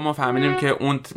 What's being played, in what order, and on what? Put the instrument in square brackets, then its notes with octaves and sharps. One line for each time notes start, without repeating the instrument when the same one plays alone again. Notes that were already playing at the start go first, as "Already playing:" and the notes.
[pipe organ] F#4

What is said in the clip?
ما فهمیدیم که اون